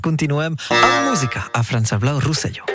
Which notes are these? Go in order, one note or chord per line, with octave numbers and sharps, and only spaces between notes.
A#2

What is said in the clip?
Continuem amb música a França Blau Rosselló.